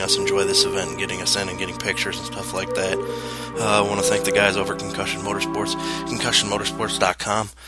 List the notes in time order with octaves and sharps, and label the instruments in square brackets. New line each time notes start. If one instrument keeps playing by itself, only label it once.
[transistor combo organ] B2 A#3 D4 [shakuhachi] G4
[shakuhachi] B4
A#4
G4
A#4
[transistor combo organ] E3 G3 C#4 [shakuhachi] A#4
[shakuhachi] B4
E4